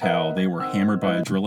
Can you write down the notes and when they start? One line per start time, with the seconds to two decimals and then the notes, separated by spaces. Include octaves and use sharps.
0.02 A#4 B4 D#5 E5 F#5 A#5
0.37 G#6
0.59 D#3 C4 F#5 E6
1.02 G#2 E4 B4 D#5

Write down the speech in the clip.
how they were hammered by a drill